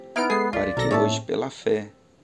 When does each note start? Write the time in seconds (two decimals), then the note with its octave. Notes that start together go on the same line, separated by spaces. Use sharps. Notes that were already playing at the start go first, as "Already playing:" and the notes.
0.16 B3 D#4 E4 F6 D7
0.30 G#3 G#4 A4 C7
0.53 C#2 F4 D5 B6
0.77 B1 B2 A4 A#4 A#6
0.91 A2 A#3 C#4 C#5 E5 A5